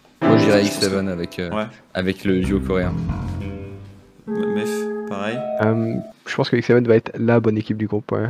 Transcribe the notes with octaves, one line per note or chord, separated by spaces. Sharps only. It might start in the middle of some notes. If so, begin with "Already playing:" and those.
E3 C4 D4 E4 G4
B2
C2
E1
F1
G2
A3 G#4
D#5 E5 F#5